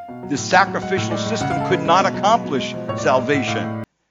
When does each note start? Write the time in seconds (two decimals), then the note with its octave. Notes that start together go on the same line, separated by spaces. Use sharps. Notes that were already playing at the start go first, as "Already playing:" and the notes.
Already playing: F5
0.08 B2
0.23 F#3
0.37 A2
0.52 F#3 F#5
0.67 F#3
0.81 G#3 F#5
0.97 A2
1.11 G#3 D5
1.26 G#3
1.41 C#3 F#5
1.50 F5
1.56 G#3 A4
1.70 C#3 B4
1.85 G#3
2.00 B2
2.14 F#3
2.29 B2
2.44 B2
2.59 G#3
2.74 F3
2.88 A2 C#5
2.98 D5
3.03 G#3
3.08 D5
3.18 G#3
3.33 A2 F#5
3.48 A2 F5
3.63 A2